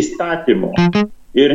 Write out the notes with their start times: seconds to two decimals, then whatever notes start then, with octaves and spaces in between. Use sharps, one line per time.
0.78 F3
0.95 G#3